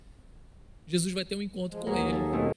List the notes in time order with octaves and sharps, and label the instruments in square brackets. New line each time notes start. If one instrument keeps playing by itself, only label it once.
[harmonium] F3 G#3
[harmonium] D#2 G#4 [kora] F#3 [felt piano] A#3 A#5
[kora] A4 E5
[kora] B2 G#3 A3 [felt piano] C4 A#4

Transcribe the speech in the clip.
Jesus vai ter um encontro com ele